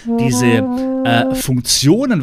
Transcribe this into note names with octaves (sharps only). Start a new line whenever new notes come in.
A#3
B3
C4
B3
C4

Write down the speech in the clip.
diese äh, Funktionen,